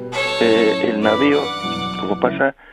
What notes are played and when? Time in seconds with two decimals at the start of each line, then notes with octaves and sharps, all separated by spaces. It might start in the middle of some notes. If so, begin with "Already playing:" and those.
Already playing: B2 G3 B3 F#4
0.13 A4 C#5
0.43 A2 F#3 C#4
1.02 G2 E3 B3 B4 D5
1.32 D5 F#5
1.63 E2 B2 F#3
2.24 C#3 F#3 C#4 E4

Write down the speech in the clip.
eh, el navío, como pasa